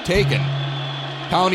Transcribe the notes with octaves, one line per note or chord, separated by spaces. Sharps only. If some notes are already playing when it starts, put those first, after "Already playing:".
C#3